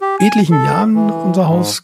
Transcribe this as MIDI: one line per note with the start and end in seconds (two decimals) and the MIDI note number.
0.01 0.16 67
0.19 0.40 80
0.51 0.82 69
0.94 1.36 52
1.49 1.70 44